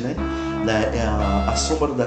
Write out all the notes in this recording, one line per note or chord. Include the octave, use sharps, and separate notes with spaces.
C#2 E4
E5 F5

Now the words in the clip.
né? Né, é a, a sombra da